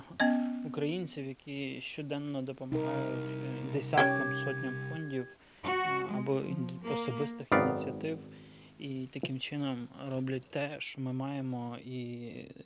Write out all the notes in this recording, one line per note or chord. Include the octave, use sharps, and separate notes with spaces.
B3 C#4 D#5
C2 D#4 A#4
C#4 G4 C#5 G5 G#6
F#4
G#3
F3
A#3
G#1 F#2 D#3 B3 D5 F5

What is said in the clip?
українців, які щоденно допомагають е, десяткам сотням фондів або особистих ініціатив і таким чином роблять те, що ми маємо, і